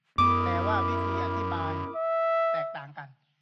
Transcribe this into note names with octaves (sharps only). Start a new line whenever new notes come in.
F#2 B3 E4 A#4 B5 D6 D#6
E5